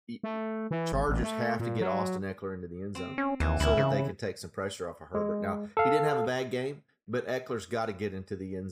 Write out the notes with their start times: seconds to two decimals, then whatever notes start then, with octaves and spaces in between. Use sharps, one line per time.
0.23 A3
0.71 E3
0.92 G#1
1.08 A1
1.23 A3
1.60 A#2
1.81 F#3
2.95 C4
3.18 C#4
3.40 D#2 E3
3.60 D2 E4
3.78 C#3
5.15 G#3
5.77 A4 F5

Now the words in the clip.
Chargers have to get Austin Ekeler into the end zone so that they can take some pressure off of Herbert. Now he didn't have a bad game, but Ekeler's got to get into the end